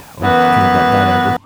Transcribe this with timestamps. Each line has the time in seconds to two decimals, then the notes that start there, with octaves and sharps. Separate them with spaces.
0.21 F#2 E3 B3 F#4 B4